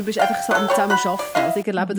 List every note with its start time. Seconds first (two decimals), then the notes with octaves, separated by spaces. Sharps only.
0.19 F5 G5
0.51 F#3 A4
0.68 G3 C#5 G5
0.90 F#4 B5
1.19 D5
1.35 E4 D#5 F5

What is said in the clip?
du bist einfach so am zusammen arbeiten. Also ich erlebe mhm.